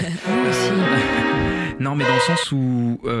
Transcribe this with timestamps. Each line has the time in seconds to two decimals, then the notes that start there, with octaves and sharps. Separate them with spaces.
0.24 E3 F#3 F#4
0.78 A#3 C4 C#4 D#4 G4
2.00 B4 C5 D#5 A#5 B5